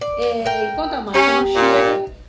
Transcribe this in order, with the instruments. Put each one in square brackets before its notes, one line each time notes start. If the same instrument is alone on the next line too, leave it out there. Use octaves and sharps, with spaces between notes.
[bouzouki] D5
A#4 G5
[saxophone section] C#4 [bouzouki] G4 A#5
[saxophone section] A#2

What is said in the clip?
É, enquanto a Márcia não chega,